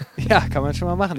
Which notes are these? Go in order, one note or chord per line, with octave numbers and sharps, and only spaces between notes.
E1